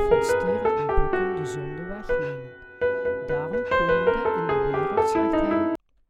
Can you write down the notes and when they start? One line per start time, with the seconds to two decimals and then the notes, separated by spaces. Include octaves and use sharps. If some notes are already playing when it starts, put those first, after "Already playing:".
Already playing: G#4
0.11 A#4
0.29 B4
0.47 B4
0.65 A4
0.89 G4
1.13 F#4
2.09 B4
2.81 B4
3.05 B4
3.29 B4
3.53 B4
3.71 C5
3.89 B4
4.07 A#4
4.25 A4
4.49 G#4
4.74 G4
4.97 A4
5.15 E4
5.33 D#4
5.51 E4